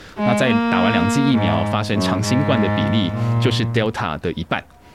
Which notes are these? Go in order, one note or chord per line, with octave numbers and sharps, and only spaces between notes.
G#3
A#3
G#2
F#2
G#2
A#2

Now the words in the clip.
那在打完两剂疫苗发生长新冠的比例就是 Delta 的一半。